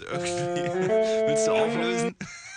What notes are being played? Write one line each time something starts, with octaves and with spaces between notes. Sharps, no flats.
F3
F#3
A3
A3
A#3